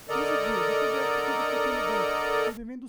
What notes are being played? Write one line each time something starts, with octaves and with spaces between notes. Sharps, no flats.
D3 A4 A#4 D5 D#5 A#5